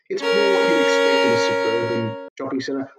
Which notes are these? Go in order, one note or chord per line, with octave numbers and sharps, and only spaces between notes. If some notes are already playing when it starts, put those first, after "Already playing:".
C#4 A#4